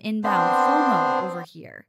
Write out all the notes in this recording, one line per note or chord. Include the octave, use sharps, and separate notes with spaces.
B3 C4 D4 C5